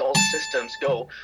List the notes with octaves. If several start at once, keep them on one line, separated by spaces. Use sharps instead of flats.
A5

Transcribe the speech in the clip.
all systems go,